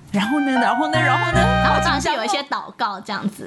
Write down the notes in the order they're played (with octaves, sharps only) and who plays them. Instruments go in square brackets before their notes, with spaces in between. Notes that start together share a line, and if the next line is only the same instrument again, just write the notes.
[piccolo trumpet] G5
[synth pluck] F5 A#5 F#6 [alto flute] F#5
[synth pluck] B2 G6 [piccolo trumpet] F4
[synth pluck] C2 B2 F#3 [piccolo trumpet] D#5 [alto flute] G5